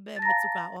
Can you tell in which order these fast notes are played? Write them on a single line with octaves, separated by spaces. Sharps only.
A6 A5 A#6 A#5 F5